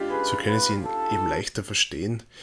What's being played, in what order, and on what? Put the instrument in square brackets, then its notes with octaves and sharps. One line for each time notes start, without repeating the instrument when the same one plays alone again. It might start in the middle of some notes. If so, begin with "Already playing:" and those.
Already playing: [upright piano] D4 D#4 F4 G4
[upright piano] G#4 [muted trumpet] B4
[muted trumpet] B4
A4